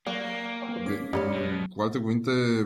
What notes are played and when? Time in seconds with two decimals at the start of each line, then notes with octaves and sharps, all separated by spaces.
0.07 F#3 A#3 D5 F5 G5
0.86 C#4 D6 G#6 B6
1.13 F#2 F3 G3 G#3 C#4 B4 C#5
1.34 B2